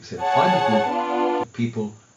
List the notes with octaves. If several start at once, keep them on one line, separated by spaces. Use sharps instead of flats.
G#4 C#5 F#5 A5
B3 D4 F4